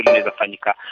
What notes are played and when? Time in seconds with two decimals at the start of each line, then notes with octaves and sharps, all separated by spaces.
0.07 D5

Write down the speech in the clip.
linaweza fanyika.